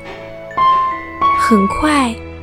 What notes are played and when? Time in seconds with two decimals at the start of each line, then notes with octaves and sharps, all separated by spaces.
0.57 C6
1.22 C#6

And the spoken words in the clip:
很快，